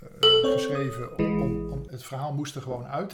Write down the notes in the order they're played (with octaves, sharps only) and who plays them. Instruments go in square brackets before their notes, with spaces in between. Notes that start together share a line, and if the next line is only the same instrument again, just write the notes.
[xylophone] A4
[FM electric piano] C4 C#5
D#6
A1 E3 G#3